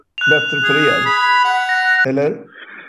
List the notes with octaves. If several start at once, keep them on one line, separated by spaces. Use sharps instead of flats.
F#6 F7
G#4
B5
F#5
A#6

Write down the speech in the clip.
bättre för er. Eller?